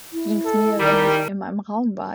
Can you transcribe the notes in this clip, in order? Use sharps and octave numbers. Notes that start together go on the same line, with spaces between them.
E4
A4
D#3 G3 A#4